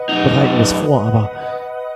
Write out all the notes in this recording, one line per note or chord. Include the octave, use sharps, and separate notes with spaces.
F#2 D#4